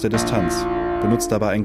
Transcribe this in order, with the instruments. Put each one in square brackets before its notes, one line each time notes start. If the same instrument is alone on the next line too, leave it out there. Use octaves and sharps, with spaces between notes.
[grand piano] A#1 [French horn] F4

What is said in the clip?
der Distanz, benutzt dabei ein